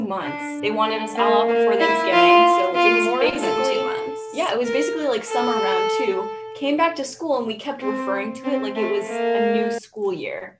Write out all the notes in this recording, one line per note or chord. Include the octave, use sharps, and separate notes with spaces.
D4
A3
A#3
A#3
E4
F4
F4
A4
A#4
A4
C4
C4
A3
A#3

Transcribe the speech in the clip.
months. They wanted us all out before Thanksgiving. So it was, it was basically two months. Yeah, it was basically like summer round two. Came back to school and we kept referring to it like it was a new school year.